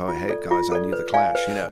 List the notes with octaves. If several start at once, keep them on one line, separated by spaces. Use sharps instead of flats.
F4
A4 D5
F4
A4 D5
B4
D5 F5 G#5
B4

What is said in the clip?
Oh, hey guys, I knew the Clash, you know.